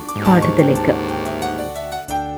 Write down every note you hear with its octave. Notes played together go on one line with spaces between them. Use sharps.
D#2 G#2